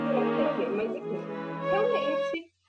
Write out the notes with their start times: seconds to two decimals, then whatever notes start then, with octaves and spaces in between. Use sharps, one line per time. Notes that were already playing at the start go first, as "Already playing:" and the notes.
Already playing: D#3 A#3 C#4
0.12 G#4
0.42 D#4
0.72 F#4
1.01 E3 G#3 C#4 G#4
1.31 B4
1.61 C#5
1.90 C#5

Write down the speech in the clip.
pro ver. Mas enfim, realmente